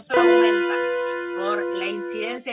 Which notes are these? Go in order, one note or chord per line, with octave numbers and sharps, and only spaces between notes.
F4 B4